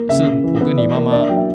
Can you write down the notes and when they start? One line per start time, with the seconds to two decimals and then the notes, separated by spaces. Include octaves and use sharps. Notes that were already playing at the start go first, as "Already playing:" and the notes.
Already playing: A#3
0.09 C#3 E5
0.26 C#3
0.44 E3
0.61 B3
0.77 E3 D5
0.95 A#3
1.11 D4 D5
1.20 E5
1.29 F#3 G5
1.37 E5